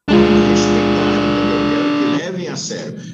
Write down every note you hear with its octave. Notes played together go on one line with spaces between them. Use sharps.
D2 G#3 D4 F4 G#4